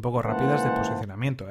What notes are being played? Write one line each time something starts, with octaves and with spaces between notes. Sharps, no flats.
C#2 E3 A#3 C5 F#5 A5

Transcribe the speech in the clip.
poco rápidas de posicionamiento,